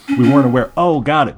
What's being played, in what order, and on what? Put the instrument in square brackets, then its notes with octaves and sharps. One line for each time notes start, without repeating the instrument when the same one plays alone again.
[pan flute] C#4
C#4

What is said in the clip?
We weren't aware oh got it.